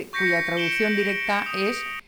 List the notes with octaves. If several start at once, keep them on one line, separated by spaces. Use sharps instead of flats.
C#6 G6 A#6 B6 C#7
D7 E7 F#7 G7
D#6